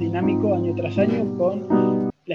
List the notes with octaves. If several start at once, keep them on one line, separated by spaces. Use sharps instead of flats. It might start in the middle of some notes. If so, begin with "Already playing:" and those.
Already playing: G#2 F3 C4
G#2 F3 C4 D#4
B2 G3 B3 D#4
B2 G3 B3 D#4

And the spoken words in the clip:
dinámico año tras año con la